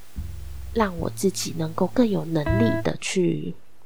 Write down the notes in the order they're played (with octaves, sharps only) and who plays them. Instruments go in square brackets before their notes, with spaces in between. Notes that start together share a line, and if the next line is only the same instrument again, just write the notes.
[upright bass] C2 F2
A2
[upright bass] E2 A2 [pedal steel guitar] E4